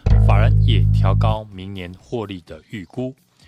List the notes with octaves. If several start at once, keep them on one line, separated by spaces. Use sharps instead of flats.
D1 G#1